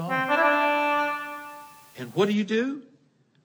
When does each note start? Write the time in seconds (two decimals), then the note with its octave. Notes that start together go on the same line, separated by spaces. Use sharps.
0.09 C4
0.29 D4
0.37 E4
0.44 D4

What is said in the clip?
on. And what do you do?